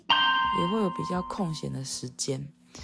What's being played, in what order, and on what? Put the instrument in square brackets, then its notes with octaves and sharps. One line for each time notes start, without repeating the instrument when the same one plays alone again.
[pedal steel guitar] A#5 C6 G6